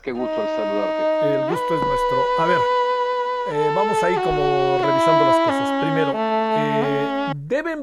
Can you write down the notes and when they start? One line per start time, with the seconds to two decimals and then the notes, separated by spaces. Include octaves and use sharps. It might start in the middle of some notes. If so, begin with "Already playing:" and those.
0.19 D#4
1.51 B4
3.51 A4
4.17 F#4
4.83 E4
5.49 C#4
6.16 A3
6.83 C#4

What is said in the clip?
Qué gusto el saludarte. El gusto es nuestro. A ver, eh, vamos ahí como revisando las cosas. Primero, eh, ¿deben